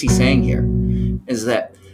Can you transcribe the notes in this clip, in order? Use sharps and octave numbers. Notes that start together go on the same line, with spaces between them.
B1 A#2 F#3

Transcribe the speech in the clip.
he saying here is that,